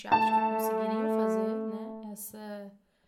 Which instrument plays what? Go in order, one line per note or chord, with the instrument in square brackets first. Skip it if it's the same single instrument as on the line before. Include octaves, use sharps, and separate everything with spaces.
[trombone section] A3 [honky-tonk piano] A5